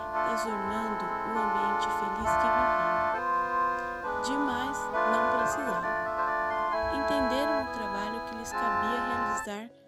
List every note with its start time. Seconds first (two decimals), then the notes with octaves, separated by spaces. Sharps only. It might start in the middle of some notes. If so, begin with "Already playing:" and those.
Already playing: A3 D4 F4
0.15 A4
0.44 G#3 C4 E4
1.34 G#3 D4 F4
2.24 A3 D4 F4 A4
3.13 B3 F4 C5
4.03 G#3 B3 D4 B4
4.93 A3 D4 F4 B4
5.38 C5
5.51 G#4
5.58 A4
5.66 B4
5.75 C5
5.82 A3 D4 F4 D5
6.04 E5
6.18 C5
6.27 D5
6.50 C6
6.71 A3 E4 G#5
7.62 B3 E4
8.51 G#3 C4 F4 A5